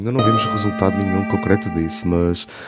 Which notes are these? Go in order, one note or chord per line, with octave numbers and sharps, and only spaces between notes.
A3 G4 D#5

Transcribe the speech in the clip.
Ainda não vimos resultado nenhum concreto disso, mas